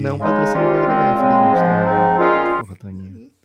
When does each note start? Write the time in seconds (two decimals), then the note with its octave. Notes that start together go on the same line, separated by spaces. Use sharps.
0.20 C#3 G#3 D#4
0.53 C3 G3 C#4 F4
0.86 A#2 G#3 C4 F4
1.18 C#3 G#3 C4
1.52 G#2 F3 G#3
1.85 G#2 F3 C4 D#4
2.17 A#2 G#3 C#4 F4